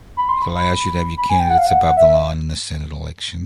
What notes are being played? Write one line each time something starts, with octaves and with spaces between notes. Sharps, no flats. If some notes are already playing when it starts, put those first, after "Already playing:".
B5
C6
B5
B5
G#5
G5
F#5
F5
F#5
F#5
E5
E5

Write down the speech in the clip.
it allows you to have your candidates above the line in the Senate election.